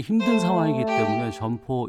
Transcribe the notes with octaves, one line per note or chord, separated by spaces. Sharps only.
A3 C5
G4